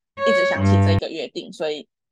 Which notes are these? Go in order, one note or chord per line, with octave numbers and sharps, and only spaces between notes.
C#5
G2